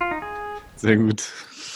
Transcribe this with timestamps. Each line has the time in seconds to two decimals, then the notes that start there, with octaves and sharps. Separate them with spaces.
0.01 F4
0.11 D#4
0.22 G#4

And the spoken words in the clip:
Sehr gut.